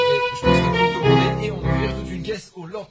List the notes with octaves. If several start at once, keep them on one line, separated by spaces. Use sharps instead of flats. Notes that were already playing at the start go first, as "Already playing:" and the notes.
Already playing: B4
D2 C3 F3 B4
A#4
C2 C3 E3 G#4
C2 C3 E3